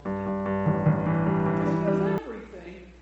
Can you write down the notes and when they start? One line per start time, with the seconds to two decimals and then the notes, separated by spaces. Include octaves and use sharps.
0.05 G2
0.26 G2
0.46 G2
0.66 A1
0.86 A1
1.06 E3
1.26 G3
1.46 E3
1.67 G3
1.88 G3